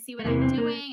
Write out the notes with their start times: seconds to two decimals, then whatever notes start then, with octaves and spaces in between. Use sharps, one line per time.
0.19 A3
0.24 E2 C3 E3 A#3
0.42 C4
0.58 A#3